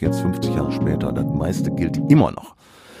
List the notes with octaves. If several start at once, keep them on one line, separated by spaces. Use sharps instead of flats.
A#2 F#3 C#4 A#4 C#5
A#2 G#3 C4 F4 G#4
D#4
C#4
A#2 F3 G#3 C4
C3 D#3 A#3 C#4
C#3 F3 G#3 C4 C#4
D#3 A#3 C#4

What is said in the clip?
jetzt 50 Jahre später, das meiste gilt immer noch.